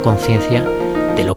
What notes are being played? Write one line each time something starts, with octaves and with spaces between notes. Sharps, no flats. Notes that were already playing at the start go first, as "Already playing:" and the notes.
Already playing: D#3 C4 A#4
F4
A#4
D#4
F3
A#4
F3
D#4
F3